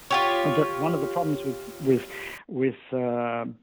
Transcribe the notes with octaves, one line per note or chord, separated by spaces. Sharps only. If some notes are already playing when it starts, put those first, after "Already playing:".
F4 G4 C#5